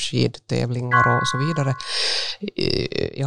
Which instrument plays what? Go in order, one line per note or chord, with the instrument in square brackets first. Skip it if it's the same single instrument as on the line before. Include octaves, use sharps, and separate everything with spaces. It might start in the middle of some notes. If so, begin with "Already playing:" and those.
[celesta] C6 C#6 F6 F#6 G#6 B6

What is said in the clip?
skidtävlingar och så vidare. Jag